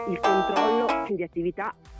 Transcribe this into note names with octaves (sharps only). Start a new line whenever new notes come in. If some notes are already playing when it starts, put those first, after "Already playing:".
Already playing: A#3
B2 E4 G4
A#3 D4 F#4
A#3 C#4 E4